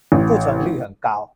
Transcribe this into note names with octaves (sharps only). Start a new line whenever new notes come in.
A1